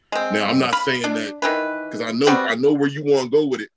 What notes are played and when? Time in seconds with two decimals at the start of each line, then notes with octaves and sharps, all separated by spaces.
0.12 G#3 C4
0.73 F5 B5
1.04 D4
1.42 D#3 E3 B4
2.27 G3 B3 C4 F#4